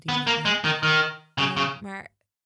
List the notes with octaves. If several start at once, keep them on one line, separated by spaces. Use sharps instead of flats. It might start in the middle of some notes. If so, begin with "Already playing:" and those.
B3
A#3
G#3
D#3
D#3
C#3
C#3